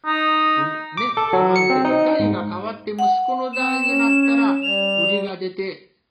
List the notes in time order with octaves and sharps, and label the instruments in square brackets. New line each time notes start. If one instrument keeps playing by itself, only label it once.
[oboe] D#4
[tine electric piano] D6
A4
F#3
C#7
C4
D#4
G#2
[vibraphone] F#5
[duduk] C4 [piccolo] E7
[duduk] C#4
[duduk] G3 [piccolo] F7